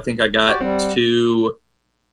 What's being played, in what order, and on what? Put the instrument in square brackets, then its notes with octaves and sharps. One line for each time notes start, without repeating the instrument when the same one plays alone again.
[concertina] F#4 G4 D5
[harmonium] G3 [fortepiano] C4 [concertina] F#5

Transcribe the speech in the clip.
think I got to